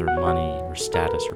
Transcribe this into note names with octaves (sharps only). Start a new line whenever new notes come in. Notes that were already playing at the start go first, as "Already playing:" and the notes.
F#5
C#5
F#4
A#4
B4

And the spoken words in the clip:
or money or status or